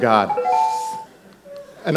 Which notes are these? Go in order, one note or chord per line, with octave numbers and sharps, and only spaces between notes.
G#5
B4
F#5
A5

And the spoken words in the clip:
God. An